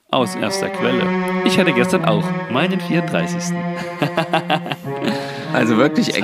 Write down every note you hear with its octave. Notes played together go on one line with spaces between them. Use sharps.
F#3
G3
F#3
E3
F#3
F3
C#3
D#3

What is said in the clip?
Aus erster Quelle. Ich hatte gestern auch meinen 34. Also wirklich Das